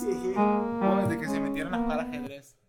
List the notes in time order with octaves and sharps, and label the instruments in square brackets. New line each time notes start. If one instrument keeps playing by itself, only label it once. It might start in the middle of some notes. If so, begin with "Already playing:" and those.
Already playing: [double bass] B3
[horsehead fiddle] G#3 [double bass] A#3
[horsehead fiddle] G3
[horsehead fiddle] G#3 [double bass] C#4
[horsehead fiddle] A#3 [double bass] B3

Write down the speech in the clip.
de que se metieron a jugar ajedrez.